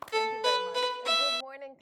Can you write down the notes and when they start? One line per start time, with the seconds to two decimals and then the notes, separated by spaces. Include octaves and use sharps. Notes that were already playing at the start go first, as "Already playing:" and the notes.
0.12 A4
0.44 B4
0.75 B4
1.06 E5